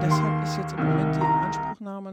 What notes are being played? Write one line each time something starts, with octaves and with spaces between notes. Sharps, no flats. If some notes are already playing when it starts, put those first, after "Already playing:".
Already playing: D#2 D#3 A#3
C6
C2 C3 D#3
A#5